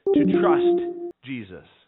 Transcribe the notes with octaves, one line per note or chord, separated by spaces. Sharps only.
G4
D4
F#3
F4